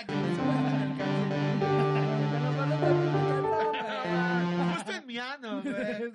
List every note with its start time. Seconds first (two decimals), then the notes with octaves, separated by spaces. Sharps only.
0.09 D3 G3
0.23 F3
0.38 D3 C4
0.99 D3 G3
1.30 D3 G3
1.61 D3 G4
2.82 F4
3.13 G4
3.44 A4
4.05 F3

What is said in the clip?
Ah, que te zurraste en el calcetín, güey. Me lo embarró también el calzón, güey. No mames, justo en mi ano, güey.